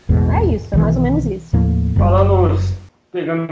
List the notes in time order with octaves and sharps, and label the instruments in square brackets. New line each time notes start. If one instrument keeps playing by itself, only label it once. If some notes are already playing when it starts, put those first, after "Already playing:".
[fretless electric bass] A1 E2 G#2 B2
B1 D#3 E3
D#2 A2 F3 A#3
F#1 F#2 C#3 G3